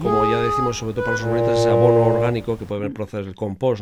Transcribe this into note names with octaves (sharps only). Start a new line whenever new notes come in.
G#4
B4
A#2